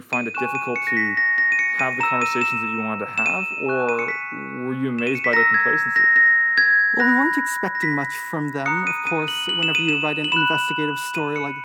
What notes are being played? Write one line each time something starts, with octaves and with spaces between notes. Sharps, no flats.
D#7
G#5 C#6 F#6 E7
D#7
C#7
A#6
B6
A#6
A#6
D#7
C#7
D#7
A#5 E6 E7
D#7
E7
E7
D#7
G#5 C#6 F#6
D#7
C#7
B6
E7
D#7
C#7
B6
A#5 E6 A#6
G#6
A#6
A#6
G#6
B5 F#6 A#6
A#6
B6
A#5 D#6 F#6 C#7
D#7
D#7
F#7
F#7
E7
D#7
E7
F#7
B5 F#6 E7
D#7
C#7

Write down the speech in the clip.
find it difficult to have the conversations that you wanted to have, or were you amazed by their complacency? Well, we weren't expecting much from them. Of course, whenever you write an investigative story like